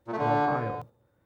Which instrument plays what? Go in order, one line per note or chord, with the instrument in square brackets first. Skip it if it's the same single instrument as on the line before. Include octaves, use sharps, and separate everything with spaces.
[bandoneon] A#2
A3
D3